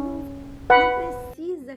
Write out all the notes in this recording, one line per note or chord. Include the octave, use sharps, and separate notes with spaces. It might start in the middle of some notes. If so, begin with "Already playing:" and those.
Already playing: C#4
B4 F#5 B5